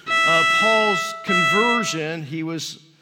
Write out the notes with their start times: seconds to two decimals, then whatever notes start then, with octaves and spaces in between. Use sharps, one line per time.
0.09 E5
1.29 E5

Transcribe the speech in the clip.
uh, Paul's conversion, he was